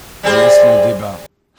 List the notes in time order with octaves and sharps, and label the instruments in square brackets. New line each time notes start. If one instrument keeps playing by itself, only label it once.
[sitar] G3 C4 G#4